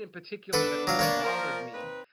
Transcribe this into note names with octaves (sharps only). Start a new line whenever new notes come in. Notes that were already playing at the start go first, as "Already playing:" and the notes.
G3 B3 D4 A4 B4 F#5
F#3 F5
A#3 C#5 D5
F3 A#4
C4 D#4 B4